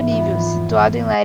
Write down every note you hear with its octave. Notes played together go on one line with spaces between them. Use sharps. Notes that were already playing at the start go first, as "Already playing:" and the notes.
Already playing: G#2 E3
F2 B3
F2